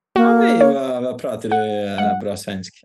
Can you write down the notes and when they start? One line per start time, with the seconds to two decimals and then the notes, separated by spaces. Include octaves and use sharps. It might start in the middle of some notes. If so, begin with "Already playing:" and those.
0.16 A#3 F#4
0.61 C#5
1.52 F#5
1.98 G#3 F#5